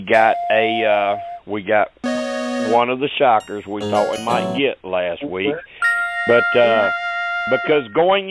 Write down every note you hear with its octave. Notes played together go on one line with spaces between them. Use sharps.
F5
B3 C#5 D#5
A#5
G#2 D#4
C#5 F5
D#5 F#5
A1 F#3 E4 A4
F5 F6 A#6